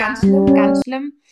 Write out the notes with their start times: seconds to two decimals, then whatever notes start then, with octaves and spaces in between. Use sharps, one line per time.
0.23 G3
0.47 C#4